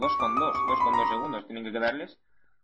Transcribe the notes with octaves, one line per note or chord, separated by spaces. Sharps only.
C#6
D6
D#6
C#6
C6
B5
A#5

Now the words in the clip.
2,2, 2,2 segundos tienen que quedarles.